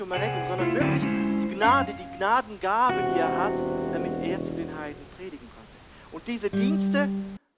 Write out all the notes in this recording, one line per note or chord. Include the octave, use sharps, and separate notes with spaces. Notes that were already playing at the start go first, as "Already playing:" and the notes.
C3 G#4 C5 D5 F#5
A3 E4 F4
D3 F#3 C4 C#4 E4 D5
G#3 C#4 E4 C5
F#2 C#4 F5
E1 C3 F#4
G3